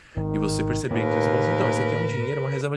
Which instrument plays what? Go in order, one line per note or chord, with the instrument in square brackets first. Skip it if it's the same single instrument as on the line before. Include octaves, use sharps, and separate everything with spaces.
[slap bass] G#1 [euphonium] D#3
[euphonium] D#2 [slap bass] A2 A#3 [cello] A#4 B4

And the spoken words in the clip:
e você perceber que você fala assim, então, esse aqui é um dinheiro, uma reserva